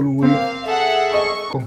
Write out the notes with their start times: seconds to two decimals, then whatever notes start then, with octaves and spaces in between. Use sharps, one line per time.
0.23 A#3 C4 F5
0.66 G#4 A4 E5 F#5
1.14 D#5 C#6